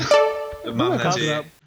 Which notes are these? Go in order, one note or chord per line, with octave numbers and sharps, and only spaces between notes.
A4 D5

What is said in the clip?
Mam Była nadzieję, kadra-